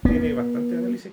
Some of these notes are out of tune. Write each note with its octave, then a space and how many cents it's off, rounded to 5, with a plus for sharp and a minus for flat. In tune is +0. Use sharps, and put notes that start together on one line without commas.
B3 -45